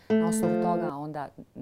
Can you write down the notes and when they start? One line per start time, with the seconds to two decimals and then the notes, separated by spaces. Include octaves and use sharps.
0.10 A3
0.43 F3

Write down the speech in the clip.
na osnovu toga onda